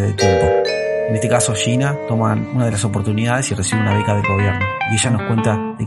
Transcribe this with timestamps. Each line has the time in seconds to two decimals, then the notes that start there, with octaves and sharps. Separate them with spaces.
0.18 G4 A#4 B4 D5 F5 G#5
0.65 A4 C#5 D#5
3.72 B3
3.91 A#4
4.24 C5
4.39 B3
4.61 C5
4.81 G5
5.04 C3
5.19 G3
5.38 A3